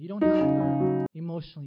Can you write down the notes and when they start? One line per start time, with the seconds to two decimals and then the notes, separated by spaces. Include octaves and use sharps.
0.21 F#3 D#4
0.41 C#3
0.60 C#3
0.80 F#3